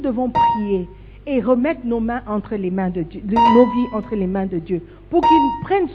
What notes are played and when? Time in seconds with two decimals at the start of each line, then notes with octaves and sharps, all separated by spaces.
0.35 A#5
3.36 A#5
3.45 B5
5.23 A#5